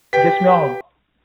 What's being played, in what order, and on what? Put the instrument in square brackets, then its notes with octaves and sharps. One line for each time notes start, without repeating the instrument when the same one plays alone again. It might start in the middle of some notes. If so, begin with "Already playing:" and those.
[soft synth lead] G4 [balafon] B4 [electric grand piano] G5 B6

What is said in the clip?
gets me all